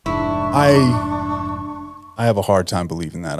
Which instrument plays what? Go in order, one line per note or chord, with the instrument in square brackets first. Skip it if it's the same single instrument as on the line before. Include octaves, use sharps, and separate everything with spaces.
[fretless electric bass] F1 G#2 [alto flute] D4 [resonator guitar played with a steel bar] E4 [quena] C#6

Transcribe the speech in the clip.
I I have a hard time believing that.